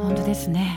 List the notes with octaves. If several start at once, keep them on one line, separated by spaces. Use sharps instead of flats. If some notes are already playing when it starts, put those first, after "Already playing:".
Already playing: G#3
C#3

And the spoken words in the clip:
本当ですね。